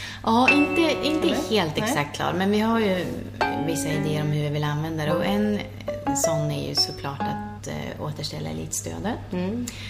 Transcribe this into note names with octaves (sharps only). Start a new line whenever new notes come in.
F#3 E7
E2 G2 B4
C#3 C#4 G#4 F#5 A5 G6 D7
G3 B6
C5
D5
C#4
E5
F#4
G#3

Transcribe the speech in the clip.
Ja, inte, inte helt exakt Nej. klar, men vi har ju vissa idéer om hur vi vill använda det. Och en sån är ju såklart att äh, återställa elitstödet, mm.